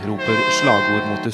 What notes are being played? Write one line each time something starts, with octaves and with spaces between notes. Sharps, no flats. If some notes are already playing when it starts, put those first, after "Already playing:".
Already playing: D#3 F#3 A3
C5